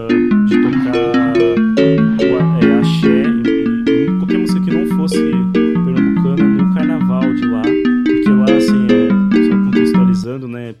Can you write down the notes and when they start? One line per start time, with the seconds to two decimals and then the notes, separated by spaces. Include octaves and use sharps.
0.09 B3 D4 F4
0.31 G#3
0.51 B3 D4 F4
0.73 C4
0.93 F4 A#4
1.14 C4
1.35 F4 A#4
1.57 A3
1.77 C#4 F#4 A4 C#5
1.98 A3
2.19 C#4 F#4 A4 C#5
2.40 E3
2.61 A3 C#4 F4 G#4
2.82 E3
3.03 A3 C#4 F4 G#4
3.24 A#3
3.45 C#4 E4 A4
3.66 A#3
3.87 C#4 E4 A4
4.08 F#3
4.29 A#3 D#4 G4
4.49 F#3
4.70 A#3 D#4 G4
4.91 F#3
5.12 A#3 D#4 G4 A#4
5.33 F#3
5.55 A#3 D#4 G4 A#4
5.75 F3
5.96 G#3 C#4 E4
6.16 F3
6.37 G#3 C#4 E4
6.59 F#3
6.79 B3 D4
7.01 F#3
7.21 B3 D4
7.42 B3
7.64 D#4 G4
7.85 B3
8.06 D#4 G4
8.26 G#3
8.47 B3 E4 G#4 C5
8.68 G#3
8.89 B3 E4 G#4 C5
9.10 G3
9.31 A#3 D#4 G4
9.52 G3
9.73 A#3 D#4 G4
9.94 F#3